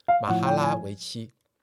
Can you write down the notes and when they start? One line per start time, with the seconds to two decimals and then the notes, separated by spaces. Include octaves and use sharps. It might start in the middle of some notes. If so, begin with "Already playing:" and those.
0.08 F5
0.27 A2 F3 F#5
0.45 G5
0.64 G#5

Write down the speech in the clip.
马哈拉为妻，